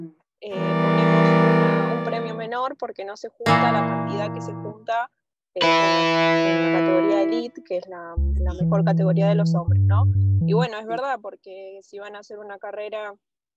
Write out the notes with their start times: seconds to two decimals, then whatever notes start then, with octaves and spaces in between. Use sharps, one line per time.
0.54 E3 G3 B3 A#4 D5
3.46 A#2 E3 A#3
5.62 E4 B4
8.17 C#2
8.60 E3
9.68 G2
10.15 G2
10.41 E3